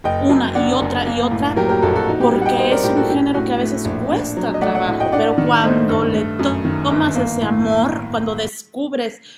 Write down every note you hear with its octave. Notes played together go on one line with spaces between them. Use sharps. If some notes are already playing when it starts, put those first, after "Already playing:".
F#1 D#5 G5
F#2
D3 D5 F#5
F#1
A#3
A2
F#3 G4 A#4
G4 A#4
A#1 F#4 A4
F#4 A4
D#4 F#4
G4
G3
F#5
D#5 G5
C4 C5 D#5
A#4 D5
A2 G4
F#4 A4
D4 G4
A2 F#4
A3
A#1
D4
F#3
D#5
A3 D5 F#5
D5 F#5
A2
D#5 G5
D4 D5 F#5
D#3
A3 C5 D#5
G2
A3
F#2
D#3
G1
A#3
A2